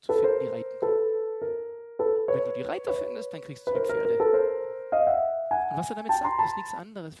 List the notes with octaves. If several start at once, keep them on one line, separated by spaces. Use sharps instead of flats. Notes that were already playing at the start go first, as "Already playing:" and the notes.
A4 B4
A#4 C5
A4 B4
A#4
A4 B4
B4 C#5
B4 C#5
B4
A#4 C5
A#4
A#4
A4 B4
A#4 C5
D#5 F5
E5 F#5
F#5 G#5
G5 A5
A#5 C6
A5 B5